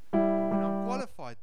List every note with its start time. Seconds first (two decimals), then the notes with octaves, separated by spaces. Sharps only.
0.13 G3 E4
0.51 G3